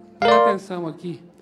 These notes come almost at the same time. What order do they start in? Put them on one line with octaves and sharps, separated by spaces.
F5 A#4 D5 C6